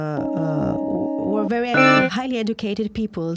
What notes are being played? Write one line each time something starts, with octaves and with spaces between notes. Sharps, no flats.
C#4 D#4
D3 C4 D#4 D5 E6 F#6 D7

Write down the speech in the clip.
uh, were very highly educated people.